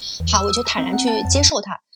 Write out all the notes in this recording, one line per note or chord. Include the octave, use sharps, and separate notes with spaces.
E2
E6
D#6
A#5
C4
F#5
A5
F2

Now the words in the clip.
好，我就坦然去接受它。